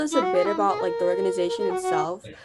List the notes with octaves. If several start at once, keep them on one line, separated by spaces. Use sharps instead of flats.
E4
F#4
G#4
E4
D#4
G#4
A#4
A#4
A#4
F#4
F#4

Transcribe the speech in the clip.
us a bit about like the organization itself,